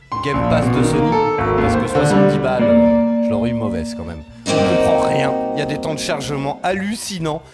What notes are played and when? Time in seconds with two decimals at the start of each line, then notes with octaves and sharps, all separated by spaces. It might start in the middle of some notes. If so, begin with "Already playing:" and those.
0.12 C6
0.34 A#1
0.62 B2
0.76 D#3
0.93 A#3
1.12 A4
1.38 G#1
1.58 D#2
1.74 C5
1.95 D3
2.10 G3
2.59 A#3 D5
4.46 G3 A#3 C4 D#4 F#4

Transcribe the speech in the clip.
Game Pass de Sony, parce que 70 balles, je l'aurais eu mauvaise quand même. On Ouais. comprend rien. Il y a des temps de chargement hallucinants.